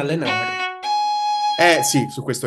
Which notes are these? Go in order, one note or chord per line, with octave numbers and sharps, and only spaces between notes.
F#4
G#5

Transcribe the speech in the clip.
allenare. Eh sì, su questo